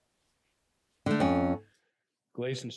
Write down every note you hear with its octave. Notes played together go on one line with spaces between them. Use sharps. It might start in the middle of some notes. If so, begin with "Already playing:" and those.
D3 A3
F2 C#4